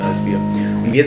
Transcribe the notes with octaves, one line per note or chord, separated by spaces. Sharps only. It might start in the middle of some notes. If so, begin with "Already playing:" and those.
Already playing: G#1 G#2 D#3 A#5
G#1 G#2 D#3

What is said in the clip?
als wir. Und wir